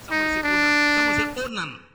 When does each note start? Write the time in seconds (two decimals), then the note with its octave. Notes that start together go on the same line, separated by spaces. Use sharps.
0.11 D#4
0.43 D4